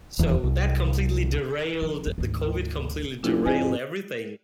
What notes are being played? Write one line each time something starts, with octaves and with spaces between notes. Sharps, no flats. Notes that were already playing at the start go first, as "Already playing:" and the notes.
D#1 E2
C2
F3
F2
G#1 D2
F#1 D4 E4 F4
F2 G#2 G#4 G#5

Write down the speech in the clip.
So that completely derailed, the COVID completely derailed everything.